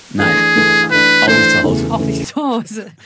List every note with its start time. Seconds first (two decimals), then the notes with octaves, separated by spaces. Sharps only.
0.20 E3 A3 D4 G#4
0.56 E3 A3 D4
0.91 E3 A3 D4 B4
1.28 E3 A3 D4 C5
1.64 E2 C#3 E3 A3
1.99 C#3 E3 A3